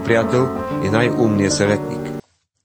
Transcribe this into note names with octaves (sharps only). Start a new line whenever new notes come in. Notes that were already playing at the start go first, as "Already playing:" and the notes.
Already playing: F#2 F#3 A3
C4
A3
F#2
C4
D3
F#3
D#4
C4
D3
D4
F#3
A#3
G4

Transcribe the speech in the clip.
приятел и най-умният съветник.